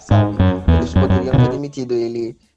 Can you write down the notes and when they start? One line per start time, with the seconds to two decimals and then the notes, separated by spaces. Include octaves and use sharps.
0.11 G#2
0.39 F#2
0.68 E2
0.96 F#2
1.10 F#2
1.33 C#3
1.38 B2